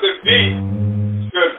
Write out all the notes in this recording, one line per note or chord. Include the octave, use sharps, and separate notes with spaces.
G2
G#2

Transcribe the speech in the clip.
the beast should